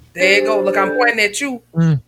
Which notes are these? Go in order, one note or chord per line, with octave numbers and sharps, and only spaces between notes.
D4 G4 C5 A6
D4 A4 D5 G6